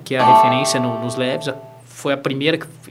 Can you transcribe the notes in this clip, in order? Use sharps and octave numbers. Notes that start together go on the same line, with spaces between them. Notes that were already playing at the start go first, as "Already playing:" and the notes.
A3 G4 A5